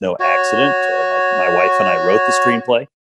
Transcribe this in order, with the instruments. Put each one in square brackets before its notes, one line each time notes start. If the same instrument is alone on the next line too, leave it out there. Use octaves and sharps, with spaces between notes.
[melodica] F#4 C#5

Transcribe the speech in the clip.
no accident. Uh, my my wife and I wrote the screenplay.